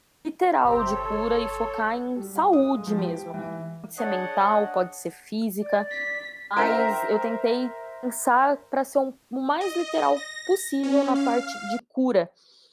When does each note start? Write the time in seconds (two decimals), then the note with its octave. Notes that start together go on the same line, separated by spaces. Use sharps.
0.65 G1 C3 C4 G4 C6
0.90 A4 C#5
2.16 G3
2.35 F5
2.53 D#6
2.74 G#3
2.87 F3
2.99 G4
3.34 E3
3.98 D4 G#4 C#5 D#5 F#5
5.62 D5
5.91 B6
6.56 A#4 C5 E5 G5 A#5
9.61 D#5
10.17 A#6
10.83 C#4
11.15 F5